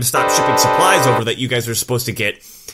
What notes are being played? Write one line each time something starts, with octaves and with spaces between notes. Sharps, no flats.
D4 G4 A4 B4 C5 D#5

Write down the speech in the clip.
to stop shipping supplies over that you guys are supposed to get,